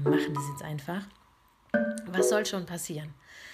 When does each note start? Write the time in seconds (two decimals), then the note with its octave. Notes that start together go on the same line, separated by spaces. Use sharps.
0.06 D4 D#4 F#4 A4
0.36 B5 D#6
1.74 A3 A#3 D5 F#6 G6 A6
2.18 F#4 G#4 B4 D#5